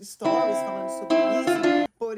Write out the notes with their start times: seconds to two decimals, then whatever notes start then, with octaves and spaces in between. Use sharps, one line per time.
0.24 C4 E4
1.10 C4 E4
1.47 F4
1.55 E4
1.63 D4 F4